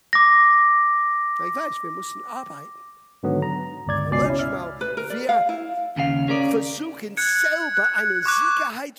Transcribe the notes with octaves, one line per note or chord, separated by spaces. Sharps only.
D6 A#6
G#2 D3 D#3 F#3 B3
A#5
G1 C#2 D5 G#6
G#1 C#2 B2 D5 G#5 C7
C#4 E4
E5 F6
B4
A#4
D5
F5
E4
D#2 C#3 G#4 F5
C#4 G#4 A#4 D5
F#6 G#6 C#7
C#6 D6 F#6